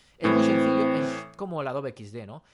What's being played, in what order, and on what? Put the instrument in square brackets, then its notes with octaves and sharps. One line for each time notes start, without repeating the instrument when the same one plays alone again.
[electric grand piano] A2 E3 [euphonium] C4